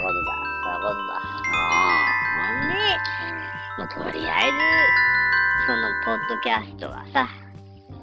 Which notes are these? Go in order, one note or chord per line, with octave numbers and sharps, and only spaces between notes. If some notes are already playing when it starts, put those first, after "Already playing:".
Already playing: E7
E6
B5
G6
C6
E6
C6
G6
C6
C7
D#6 E6 D#7
C6 C7
B5 G6 B6
A5 A6
C6 G6
A5 A6
F#6 A6
A6
A5 G6
C6
A5
F#6
B5
E6
B5
G6
B5 A6
C6 E6 C7
B5 B6
A6
B5 G6 B6
F#6 A6
F#6
C6 G6
C6
F#6
F#6
C6
C6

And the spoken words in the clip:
そういうことだ。そういうことだ。うんほんで、もうとりあえず、その、ポッドキャストはさ、